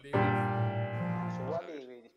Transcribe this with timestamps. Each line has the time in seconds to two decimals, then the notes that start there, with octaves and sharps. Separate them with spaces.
0.13 G2 A#2 G3 D4 G4
0.54 A2
0.95 F3